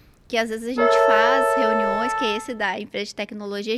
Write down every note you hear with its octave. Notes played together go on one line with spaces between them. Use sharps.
A4 A#4 C#5 E5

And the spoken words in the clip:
que às vezes a gente faz reuniões, que é esse da empresa de tecnologia, a